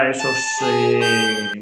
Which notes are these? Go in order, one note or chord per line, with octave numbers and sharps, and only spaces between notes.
A5
G#4
G6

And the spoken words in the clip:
a esos eh,